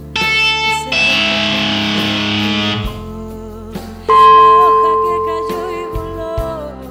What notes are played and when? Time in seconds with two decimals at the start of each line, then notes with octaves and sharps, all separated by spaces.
0.16 A4
0.93 G#2 E5
4.09 A4 C6